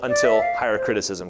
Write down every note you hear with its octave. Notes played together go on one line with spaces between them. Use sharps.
D5
E5
F5
C5